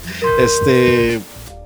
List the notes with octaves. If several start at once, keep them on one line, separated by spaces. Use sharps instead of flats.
A#4 C6 G6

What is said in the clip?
Este,